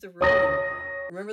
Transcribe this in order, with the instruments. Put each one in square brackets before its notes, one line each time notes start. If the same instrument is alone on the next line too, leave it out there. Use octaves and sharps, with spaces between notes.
[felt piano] C#5 D#6 A#6